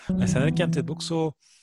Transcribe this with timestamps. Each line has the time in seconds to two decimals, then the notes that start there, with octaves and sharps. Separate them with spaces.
0.09 F#3
0.19 G2
0.28 D#3
0.37 B3
0.47 E3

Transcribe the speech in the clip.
Aan de andere kant heb ook zo...